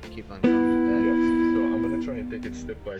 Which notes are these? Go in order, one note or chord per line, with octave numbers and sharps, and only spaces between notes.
B3 E4